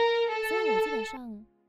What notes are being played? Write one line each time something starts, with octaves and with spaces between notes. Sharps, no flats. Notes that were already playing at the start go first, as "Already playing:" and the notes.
Already playing: A#4
A4